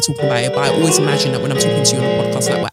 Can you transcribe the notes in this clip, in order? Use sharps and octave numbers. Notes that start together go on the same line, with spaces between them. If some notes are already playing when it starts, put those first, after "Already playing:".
Already playing: A#4
D3 G3
B4
C#3 E3 G#3 A#4
F4
F#4
G4
G#4
C#3 E3 G#3 A4
A#2 F3 G#3 G#4
A#2 F3 G#3
D3 F3 G#3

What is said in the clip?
talking about it, but I always imagine that when I'm talking to you on a podcast, like we're